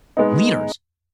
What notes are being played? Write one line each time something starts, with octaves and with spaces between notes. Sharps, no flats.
G#3 B3 D#4